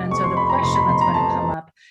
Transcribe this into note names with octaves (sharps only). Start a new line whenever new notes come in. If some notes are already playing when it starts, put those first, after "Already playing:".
Already playing: F1 C3 D6
F2 C#6
C6
F2 B5
A#5
F1 C6
B5
F1 C6
A#5
F2 A5